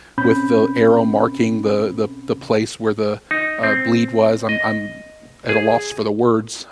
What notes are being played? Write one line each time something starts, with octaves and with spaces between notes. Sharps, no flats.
B2 C4 C#4 B5 G6
D#4
C4
D#5
G#4